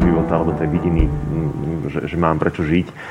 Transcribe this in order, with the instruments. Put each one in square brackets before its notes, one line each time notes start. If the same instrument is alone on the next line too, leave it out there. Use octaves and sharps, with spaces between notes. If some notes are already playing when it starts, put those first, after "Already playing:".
[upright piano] D#2 D#3 [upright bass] F3
[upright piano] E2 E3
D#2 D#3
D2 D3
D#2 D#3
[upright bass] D3